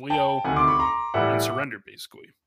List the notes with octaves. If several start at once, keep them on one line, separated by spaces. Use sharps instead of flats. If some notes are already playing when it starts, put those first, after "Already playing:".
G5 A5
D2 C3 D#3 F#5 G#5
C6 D6
B5 C#6
A#5 C6
A2 E3 G3 E5 F#5